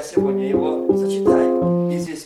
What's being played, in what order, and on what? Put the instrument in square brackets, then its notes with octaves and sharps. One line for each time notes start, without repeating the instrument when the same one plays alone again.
[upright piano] G3
C4 F4 G#4
G3
C4 F4 G#4
F3